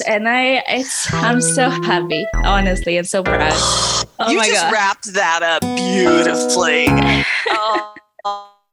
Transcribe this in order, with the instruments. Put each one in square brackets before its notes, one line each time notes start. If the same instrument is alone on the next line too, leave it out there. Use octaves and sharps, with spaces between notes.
[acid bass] E3 [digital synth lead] G4
[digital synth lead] B4
F4
E5
[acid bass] E1 [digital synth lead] B6
[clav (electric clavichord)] A#1 D#2 G3 D4
[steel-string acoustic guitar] B3
[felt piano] D#4 E6 F6
[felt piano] C#2 [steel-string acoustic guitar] G#5